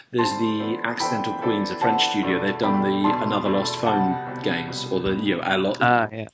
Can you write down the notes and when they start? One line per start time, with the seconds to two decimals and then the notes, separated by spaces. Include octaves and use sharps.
0.19 D3 G3 C4 A5 C6
0.59 E3 B3 D4 A4 C5
1.00 E3 B3 D4 A4 C5 G5 B5
1.42 E3 B3 D4 A4 C5
1.81 E3 B3 D4 A4 C5 F#5 A5
2.23 E2 B2 A3 D4
2.63 E2 B2 A3 D4 G5 B5
3.04 E2 B2 A3 D4 A5 C6
3.45 E2 B2 A3 D4
3.85 C2 B2 G3 F#5 A5
4.27 C2 B2 G3
4.67 C2 B2 G3
5.08 C2 B2 G3
5.48 E2 B2 G3
5.90 B2 G3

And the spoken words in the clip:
There's the Accidental Queens, a French studio. They've done the Another Lost Phone games or the you know a lot uh, yeah.